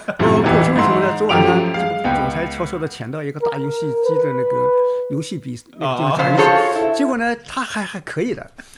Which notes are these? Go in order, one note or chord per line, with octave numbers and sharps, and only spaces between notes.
F#2 A2 C3 F3
E1 A1 E3 G4
G#2 E3 D#4 C6 E6
F#2 F3 A3 G4 D7 F7
G#3 F5
C#2 B3 G5
A#4
B4
C#3 F3 C5
F4 F#4 G#4 A4 C5 C#5
E4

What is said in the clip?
呃过去为什么呢？昨晚上这个总裁悄悄的潜到一个大游戏机的那个游戏比那个打游戏，结果呢，他还还可以的。